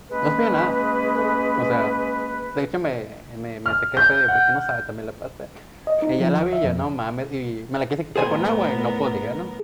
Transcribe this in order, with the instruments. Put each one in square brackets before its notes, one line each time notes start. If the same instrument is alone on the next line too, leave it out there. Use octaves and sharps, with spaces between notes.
[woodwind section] G#3 A#3 C#4 B4
[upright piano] F6
G6
F#5
[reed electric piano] D#5
D#4
F3
D2
E5
F2
[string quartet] A2 B3 A#4 [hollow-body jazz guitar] G#4 C5 G#5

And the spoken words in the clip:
no sabía nada. Ah, ok. O sea, de hecho me, me, me saqué de pedo, yo, ¿por qué no sabe también la pasta? Y ya la vi, yo, no mames, y me la quise quitar con agua y no podía, ¿no?